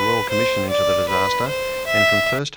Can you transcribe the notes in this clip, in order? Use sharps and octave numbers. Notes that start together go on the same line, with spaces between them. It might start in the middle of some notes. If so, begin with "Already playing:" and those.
Already playing: B4
C5
D5
B4
C5
E5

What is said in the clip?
Royal Commission into the disaster and from first